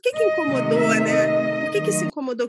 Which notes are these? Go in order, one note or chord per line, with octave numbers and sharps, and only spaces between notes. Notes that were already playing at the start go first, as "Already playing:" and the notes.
D#5
C3 D#3 A3
E5
D#5
D#3 F#3 A3